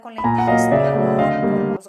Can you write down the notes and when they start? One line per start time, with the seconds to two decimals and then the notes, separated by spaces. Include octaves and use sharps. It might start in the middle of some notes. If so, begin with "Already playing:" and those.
0.18 B5
0.24 A#2 G#5 A#5
0.38 F#5
0.47 F#3 A#3 D#5 F5
0.71 C#3 D5 E5
0.95 F#3 A3
1.19 D3 D#5 F5
1.43 G3 A#3